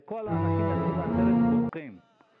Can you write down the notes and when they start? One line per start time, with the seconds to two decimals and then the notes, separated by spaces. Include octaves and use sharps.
0.28 G2 E3
0.68 F2 C#3
1.07 F2 C#3 A#3